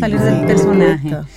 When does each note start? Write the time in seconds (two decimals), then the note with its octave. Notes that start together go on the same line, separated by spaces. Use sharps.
0.13 C3 D4
0.28 D4
0.43 F2 G4
0.58 D4
0.73 G4